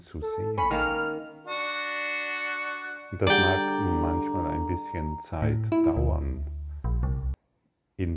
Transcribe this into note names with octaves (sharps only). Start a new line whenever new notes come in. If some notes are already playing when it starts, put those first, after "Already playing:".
A4
C#4 B5
D#3 A#3 F6
D4 F#4
D3 G3 G#4 D5 G5 A#5
A2
E4
D2
A#1
C2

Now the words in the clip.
zu sehen. Und das mag manchmal ein bisschen Zeit dauern in